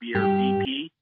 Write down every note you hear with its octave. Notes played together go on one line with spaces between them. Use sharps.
G2 G4